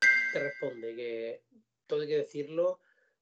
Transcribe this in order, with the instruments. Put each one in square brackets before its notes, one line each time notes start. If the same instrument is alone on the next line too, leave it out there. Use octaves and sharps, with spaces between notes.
[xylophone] G6 B6 C7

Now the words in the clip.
te responde, que todo hay que decirlo,